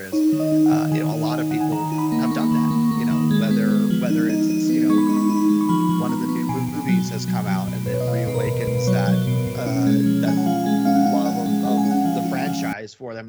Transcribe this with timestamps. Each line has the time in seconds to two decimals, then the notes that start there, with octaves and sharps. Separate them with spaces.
0.12 D#4 C#5
0.33 D#3
0.40 D#5
0.52 D#4
0.66 F#5
0.72 D#3
0.92 D#3 G#5
1.12 D#4
1.32 D#4
1.51 D#3 F#5
1.61 G#5
1.72 D#3 A#5
1.92 D#4
1.98 B5
2.12 A#3
2.25 C#6
2.31 A#3
2.51 D#3
2.71 A#3
2.91 A#3
3.11 D#3
3.31 G#3
3.51 B3
3.71 G#3
3.90 F3
4.10 D#4
4.29 D#4
4.50 D#4
4.70 B3
4.90 G#3 C#6
4.98 B5
5.07 D#4 C#6
5.17 B5
5.30 D#4
5.49 G#3
5.61 C#6
5.69 F3 B5
5.89 F3
6.09 B3 A#5
6.29 B3
6.49 B2 G#5
6.68 B2
6.89 F#3
7.08 B2
7.28 F#3
7.48 F#3
7.68 B2
7.86 B2 B4
7.94 C#5
8.00 D#5
8.08 B2 F5
8.27 B2 B4
8.34 A#4
8.47 B2
8.61 B4
8.67 B2
8.87 F#3 C#5
9.07 F#3
9.27 B2
9.47 B2
9.66 C#4
9.87 G#3
10.06 F3
10.27 C#4 G#5
10.37 F#5
10.46 F3 F5
10.66 G#3
10.85 C#4 F5
10.95 F#5
11.05 C#4 F5
11.26 C#4 F#5
11.46 G#3
11.65 G#3 F#5
11.78 G#5
11.85 C#4
11.91 F#5
12.05 F3 F5
12.25 C#4
12.38 F#5
12.46 F3 F5